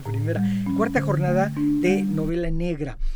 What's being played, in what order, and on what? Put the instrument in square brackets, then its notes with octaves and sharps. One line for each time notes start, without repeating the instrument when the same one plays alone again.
[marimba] A2
G3
C#4
D3
A3
D4
G3